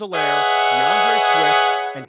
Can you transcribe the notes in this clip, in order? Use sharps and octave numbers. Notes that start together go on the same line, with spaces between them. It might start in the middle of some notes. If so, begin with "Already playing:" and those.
G#4 B4 C#5 D#5 E5 F#5